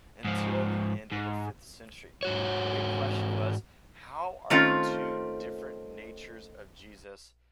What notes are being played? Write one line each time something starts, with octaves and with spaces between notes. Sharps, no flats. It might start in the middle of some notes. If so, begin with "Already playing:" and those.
G#2 F3
G#2
G#2 F#4 C#5
D#3 A3 C4 C#4 F4